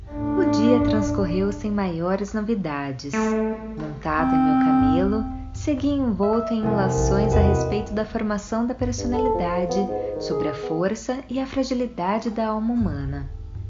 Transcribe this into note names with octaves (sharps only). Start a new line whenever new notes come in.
A2 D4
A3
C4
E5
F1 C2
A#1
E2 F#4 B4 D#5
G2
A4
F3
B3
G#2
D#3
G#4
B3